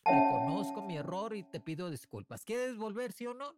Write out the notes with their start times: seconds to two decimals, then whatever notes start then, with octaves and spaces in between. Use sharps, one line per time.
0.06 C#4 C#5 E5 F#5 A5